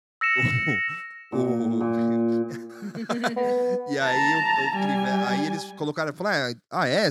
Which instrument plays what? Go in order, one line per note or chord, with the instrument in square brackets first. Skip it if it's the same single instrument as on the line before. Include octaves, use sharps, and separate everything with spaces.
[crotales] E6 A#6 C#7 E7
[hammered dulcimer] A#2
A#2
[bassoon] B3
[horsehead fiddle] A5 A#5
G3 G#5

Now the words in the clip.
O. o e aí o, o Crivella. Aí eles colocaram falaram: Ah, é?